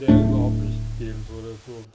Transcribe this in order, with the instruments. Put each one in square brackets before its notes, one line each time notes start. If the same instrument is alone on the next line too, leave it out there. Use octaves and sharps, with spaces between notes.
[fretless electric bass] D1 A2 A3 D4